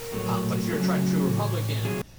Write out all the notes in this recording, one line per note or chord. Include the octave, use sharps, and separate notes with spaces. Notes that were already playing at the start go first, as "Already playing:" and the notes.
Already playing: A#4
A2 F#3 A3
C#3 F#3 A3
A2 E3 A3
C#3 F#3 A3 G#4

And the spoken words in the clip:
Um, but if you're a tried and true Republican,